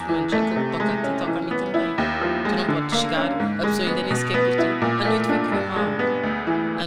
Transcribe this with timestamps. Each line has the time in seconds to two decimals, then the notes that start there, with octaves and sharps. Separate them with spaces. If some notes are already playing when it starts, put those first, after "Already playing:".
Already playing: E2
0.09 E3
0.32 A3
0.56 C3
0.80 G#3
1.04 C#4
1.27 E3
1.51 B3
1.74 E4
1.98 D#2
2.21 F3
2.45 G#3
2.68 D3
2.92 A#3
3.16 C#4
3.40 G#2
3.64 G#3
3.87 B3
4.10 B2
4.34 B3
4.58 E4
4.82 A#2
5.05 A3
5.29 D4
5.52 G2
5.76 G#3
5.99 B3
6.23 D2
6.47 E3